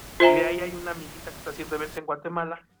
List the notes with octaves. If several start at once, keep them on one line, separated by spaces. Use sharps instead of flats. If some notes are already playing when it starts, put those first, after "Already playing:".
F4 C5 E5 G#5 A#5